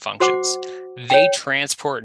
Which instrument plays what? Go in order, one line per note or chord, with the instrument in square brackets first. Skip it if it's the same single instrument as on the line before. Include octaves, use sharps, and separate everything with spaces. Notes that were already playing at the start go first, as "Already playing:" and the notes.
[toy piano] F#4 C5 F#5 D6
C#5 G5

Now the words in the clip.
functions. They transport